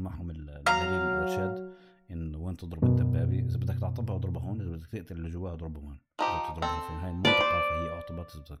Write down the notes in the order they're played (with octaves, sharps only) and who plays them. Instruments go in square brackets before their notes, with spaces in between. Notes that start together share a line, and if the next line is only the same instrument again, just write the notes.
[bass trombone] F#3 [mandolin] F5 A#5
[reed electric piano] F#2 B2
[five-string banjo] F3 D#4 G4
C4 A4
[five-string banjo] F3 B4 [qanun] D5
[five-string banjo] C5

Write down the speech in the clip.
معهم الدليل الإرشاد انه وين تضرب الدبابة. إذا بدك تعطبها اضربها هون إذا بدك تقتل اللي جواها اضربها هون. إذا بتضربها في هاي المنطقة فهي أعطبت إذا بدك